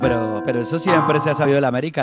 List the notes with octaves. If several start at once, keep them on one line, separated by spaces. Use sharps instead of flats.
B3 E4 C5
A#2 D3 D#3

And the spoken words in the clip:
pero, pero eso siempre se ha sabido de la América.